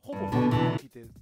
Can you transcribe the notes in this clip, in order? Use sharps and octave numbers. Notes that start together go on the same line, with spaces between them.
G2
B2 D3
C3 E3